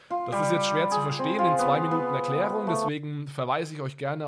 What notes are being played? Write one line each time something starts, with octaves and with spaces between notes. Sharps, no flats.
F4
G3
G#4
C4
F4
B3
B3
A3